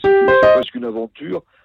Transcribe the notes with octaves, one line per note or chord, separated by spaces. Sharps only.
G4
C5
D#5